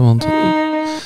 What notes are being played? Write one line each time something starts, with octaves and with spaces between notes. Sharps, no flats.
D#4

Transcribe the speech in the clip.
Want eh,